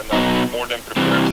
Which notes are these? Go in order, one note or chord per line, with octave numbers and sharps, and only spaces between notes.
B2 F#3 B3 D#4
C3 E3 G3 C4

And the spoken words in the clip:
and I'm more than prepared to